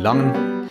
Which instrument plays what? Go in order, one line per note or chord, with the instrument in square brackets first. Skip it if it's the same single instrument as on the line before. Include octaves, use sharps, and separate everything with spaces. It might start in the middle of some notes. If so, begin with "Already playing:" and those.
Already playing: [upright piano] F#3
[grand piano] A#3 C#4
[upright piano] G4
[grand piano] G3 B3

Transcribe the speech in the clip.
langen.